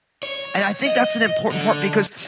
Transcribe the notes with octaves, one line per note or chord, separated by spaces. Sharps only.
C#5
D#5
D3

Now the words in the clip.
And I think that's an important part because